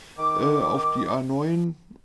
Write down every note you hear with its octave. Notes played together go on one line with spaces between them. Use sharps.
D#3 D6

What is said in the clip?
äh, auf die A9